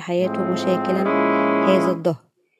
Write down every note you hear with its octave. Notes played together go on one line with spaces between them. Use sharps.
A2 F3 G#3 C4
A#2 F3 G#3 C#4 E4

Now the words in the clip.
حياته مشاكلا هذا الدهر